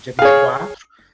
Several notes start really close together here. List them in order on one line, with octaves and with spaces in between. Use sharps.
F5 G#4 C#5